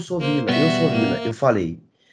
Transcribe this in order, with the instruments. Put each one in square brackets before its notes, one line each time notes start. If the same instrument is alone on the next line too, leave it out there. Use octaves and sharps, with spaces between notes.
[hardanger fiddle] A#3 C5
[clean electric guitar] B2 G3 B3 [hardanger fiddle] F#4 E5
[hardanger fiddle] A#3